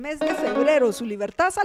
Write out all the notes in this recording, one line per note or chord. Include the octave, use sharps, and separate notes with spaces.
D#4
F#4
D#4
B3
C#4